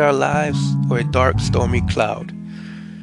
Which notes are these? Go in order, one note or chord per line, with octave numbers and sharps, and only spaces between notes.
F3
C#3 G3 G#3 C#4
D3 E3
F2
G#1 A2 C#3
G#1 E2 G2